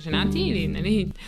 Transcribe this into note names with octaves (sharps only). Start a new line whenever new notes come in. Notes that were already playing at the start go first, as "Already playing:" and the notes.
D2 D3 G3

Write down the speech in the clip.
жена ти или нали,